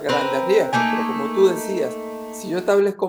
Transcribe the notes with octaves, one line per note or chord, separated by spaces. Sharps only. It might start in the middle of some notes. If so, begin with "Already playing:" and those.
C4 A#4 B4
A3 A#3 D#4 G#5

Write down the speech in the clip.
grandes riesgos. Pero como tú decías, si yo establezco